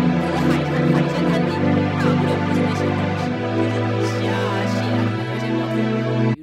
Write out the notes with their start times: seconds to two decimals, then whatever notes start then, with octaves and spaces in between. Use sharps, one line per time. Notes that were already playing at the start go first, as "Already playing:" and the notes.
Already playing: E2 D3 F3 B3 E4
1.33 G2 D3 F3 B3 D4
3.19 A2 G3 B3 E4
5.07 B2 A3 E4